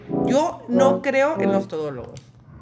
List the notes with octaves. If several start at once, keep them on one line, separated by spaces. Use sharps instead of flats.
C#3 E3 G3 B3 E4
A#2 F#3 A#3 C#4
B1 A#2 G3